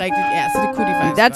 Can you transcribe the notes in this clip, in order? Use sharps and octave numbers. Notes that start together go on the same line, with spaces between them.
D4 G#5
C4
D4 G#5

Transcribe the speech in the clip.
rigtigt. Ja, så det kunne de faktisk Der godt.